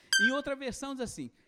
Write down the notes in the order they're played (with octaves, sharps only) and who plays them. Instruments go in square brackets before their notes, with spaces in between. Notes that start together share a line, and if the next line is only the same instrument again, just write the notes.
[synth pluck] G6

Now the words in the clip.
Em outra versão diz assim: